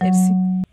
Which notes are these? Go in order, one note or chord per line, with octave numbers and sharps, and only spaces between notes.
F#3